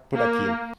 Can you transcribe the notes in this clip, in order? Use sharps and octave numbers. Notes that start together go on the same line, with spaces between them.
A#3